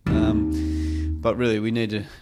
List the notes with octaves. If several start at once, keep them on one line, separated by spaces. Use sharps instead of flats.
D#2 C4